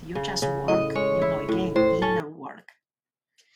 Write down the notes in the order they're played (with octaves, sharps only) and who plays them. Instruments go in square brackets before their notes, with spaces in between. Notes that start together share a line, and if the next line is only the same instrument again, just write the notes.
[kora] C#3
C#3
[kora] A2 [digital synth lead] D#5
[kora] G#3 [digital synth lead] C#5
[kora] E4
A2
[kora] A2 [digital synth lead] C5
[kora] C#4 [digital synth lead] A4